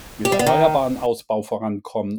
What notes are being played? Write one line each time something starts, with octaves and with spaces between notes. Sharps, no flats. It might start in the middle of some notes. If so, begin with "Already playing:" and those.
G4
G3
B3
D#3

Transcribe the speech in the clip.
mit erneuerbaren Ausbau vorankommen.